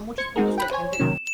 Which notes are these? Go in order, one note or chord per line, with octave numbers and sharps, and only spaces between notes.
C5 G#6 C#7
G#3 C4 D#4 F#4 G#4 A#4
G5 B5 F#6
C5 C#5 G#5
C3 D#3 F#3 A#3 C#4